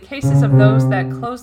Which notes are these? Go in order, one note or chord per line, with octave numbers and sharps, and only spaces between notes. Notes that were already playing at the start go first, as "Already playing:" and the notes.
C#3
C3